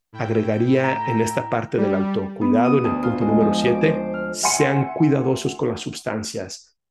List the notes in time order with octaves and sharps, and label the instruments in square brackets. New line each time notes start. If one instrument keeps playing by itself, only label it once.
[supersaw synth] A2 E4 G5
[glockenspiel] A#5 A#6
[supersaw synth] G3
[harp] B3
D#6
D2
F4
G#3
F3
D6
C5
F6
[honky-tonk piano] E5 F#5 G#5 C6 C#7 D#7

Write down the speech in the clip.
agregaría en esta parte del autocuidado, en el punto número siete, sean cuidadosos con las sustancias.